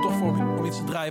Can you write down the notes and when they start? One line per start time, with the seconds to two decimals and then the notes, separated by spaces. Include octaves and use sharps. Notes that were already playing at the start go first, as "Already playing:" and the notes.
Already playing: A#3 D4 B5
0.09 G3
0.24 A#2
0.40 B3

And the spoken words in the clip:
toch voor om, om iets te draaien